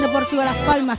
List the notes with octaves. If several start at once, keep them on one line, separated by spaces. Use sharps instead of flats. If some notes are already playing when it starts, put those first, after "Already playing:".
Already playing: D5
D2 C3 E3 B3 E5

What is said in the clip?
Deportiva Las Palmas,